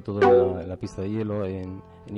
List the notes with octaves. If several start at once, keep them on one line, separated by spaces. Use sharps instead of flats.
B3 F#4 G4